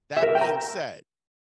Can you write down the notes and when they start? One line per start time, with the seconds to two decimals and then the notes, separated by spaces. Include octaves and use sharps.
0.17 E5
0.23 A#4
0.29 E5
0.35 G5
0.41 A#5